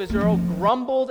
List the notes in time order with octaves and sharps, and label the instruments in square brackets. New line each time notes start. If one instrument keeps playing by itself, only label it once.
[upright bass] A3
C#4
F3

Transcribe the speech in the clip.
Israel grumbled